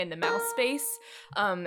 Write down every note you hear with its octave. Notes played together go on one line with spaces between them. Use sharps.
A#4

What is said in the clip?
in the mouse space. Um,